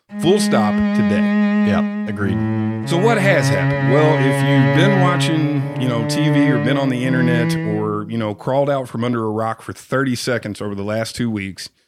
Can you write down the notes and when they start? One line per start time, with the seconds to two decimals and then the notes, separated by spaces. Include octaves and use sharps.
0.13 G#3
2.20 A2
2.89 C#3
5.63 D3
7.01 E3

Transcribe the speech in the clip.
Full stop today. yeah, agreed. So what has happened? Well, if you've been watching, you know, TV or been on the internet or, you know, crawled out from under a rock for 30 seconds over the last 2 weeks,